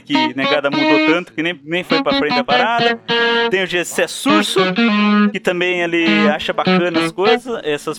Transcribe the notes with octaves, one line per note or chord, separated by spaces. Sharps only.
D#4
C#4
D#4
C#4
C#4
B3
B3
A#3
A#3
G#3
F#3
A#3
G#3
G#3
F#3
E3
B3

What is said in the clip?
que negada mudou tanto que nem, nem foi pra frente a parada. Tem o Gessé Surso, que também ele acha bacana as coisas, essas